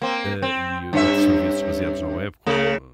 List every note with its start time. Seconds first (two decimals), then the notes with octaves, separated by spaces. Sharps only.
0.02 A#3 C4
0.42 C4
0.93 G2 C#4 E5
2.47 C#3 A3